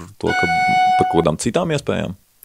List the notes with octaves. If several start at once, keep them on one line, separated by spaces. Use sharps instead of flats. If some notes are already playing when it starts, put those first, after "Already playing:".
F#5